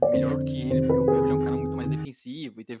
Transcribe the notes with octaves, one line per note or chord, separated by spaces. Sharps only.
D5
F2 D3 C5
F2 C3 D#3 C5
B4
G#4
F2 D#3
D#3